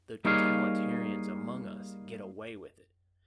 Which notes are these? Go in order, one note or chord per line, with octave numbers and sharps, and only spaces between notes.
G3 A#3 D#4 G#4 C#5 F5